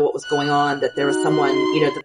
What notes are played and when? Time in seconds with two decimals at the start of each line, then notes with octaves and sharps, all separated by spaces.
0.23 F#6
0.95 D#4 F#4 F#6
1.28 C6